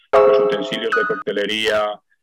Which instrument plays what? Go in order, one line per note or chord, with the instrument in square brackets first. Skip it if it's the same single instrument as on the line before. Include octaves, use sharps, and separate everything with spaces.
[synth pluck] G#4 C5 E5 A#5 C#6 E6
D#6 F#6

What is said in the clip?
los utensilios de coctelería,